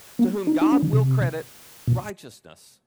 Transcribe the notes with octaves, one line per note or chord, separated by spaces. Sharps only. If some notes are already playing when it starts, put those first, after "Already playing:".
A#3
D#4
D#4
C#4
D#3
C3
A#2